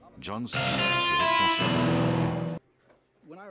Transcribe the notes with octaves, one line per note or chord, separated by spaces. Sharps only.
C2 F5
F4
E4
B1 E2